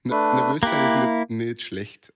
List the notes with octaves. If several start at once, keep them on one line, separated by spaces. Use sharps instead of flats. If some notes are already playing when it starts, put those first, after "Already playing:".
A3 D4 B4
A#3 E4 G4 F#6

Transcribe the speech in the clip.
nervös sein ist nicht, nicht schlecht.